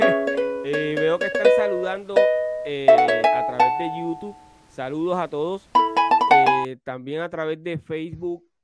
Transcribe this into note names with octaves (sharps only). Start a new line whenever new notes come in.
C#4 G#4 B4 C#5 E5
C#5
B4
C#5
C#5
C#5
C#5
B4 D#5
B4 D#5
D#4 F#4 A4 E5
F#5
C#5 E5
E5 G#5
F#5 A5
E4 A4 B5
G#5 B5
A5
B5
F#5 A5
G#5 B5